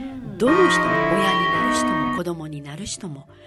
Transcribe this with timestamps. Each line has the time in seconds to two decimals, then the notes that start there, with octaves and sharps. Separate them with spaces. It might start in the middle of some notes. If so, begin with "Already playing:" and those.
0.47 F3 D#4 G4 D#5 C#6 A#6 D#7
0.84 D3 E4
1.19 G4 C#6 A#6 G7
1.53 B3 D#4 B4 E5